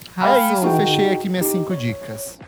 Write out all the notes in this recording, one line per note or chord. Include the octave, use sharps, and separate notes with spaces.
F5 G5 G#5 B5 F6
D#4 F#4 G#4 G5
D#4 G4
C#5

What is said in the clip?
Arrasou. É isso, fechei aqui minhas cinco dicas.